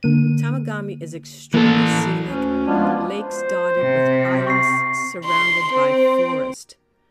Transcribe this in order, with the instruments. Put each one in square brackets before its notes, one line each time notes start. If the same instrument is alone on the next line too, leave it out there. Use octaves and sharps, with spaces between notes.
[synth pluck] D3 A#3 D#7
[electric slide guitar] E3 A4 [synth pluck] A#3
[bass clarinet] D2 [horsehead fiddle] C#4
[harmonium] F3 B3 F4 [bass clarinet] G#3 [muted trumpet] D4
[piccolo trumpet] C5
[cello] C3
[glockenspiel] C#6 C7
[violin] C6
C4